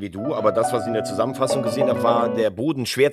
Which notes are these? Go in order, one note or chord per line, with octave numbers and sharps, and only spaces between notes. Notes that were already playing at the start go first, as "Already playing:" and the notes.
E5
B2 D5
B2 E5
D5
C#4 F#5
E5
B2 E5
C#4
C#4
D5
A3 C#5
D5
B2
C#5
B2 B4
A3 C#5
B4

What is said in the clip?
wie du, aber das, was ich in der Zusammenfassung gesehen habe, war der Boden schwer